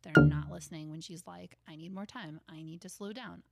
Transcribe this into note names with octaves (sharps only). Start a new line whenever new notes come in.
D#2 D3 F6